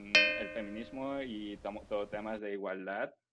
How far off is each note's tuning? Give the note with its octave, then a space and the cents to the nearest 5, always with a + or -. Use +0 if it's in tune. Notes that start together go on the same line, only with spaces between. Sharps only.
D#4 -35 C5 +0 D#5 -35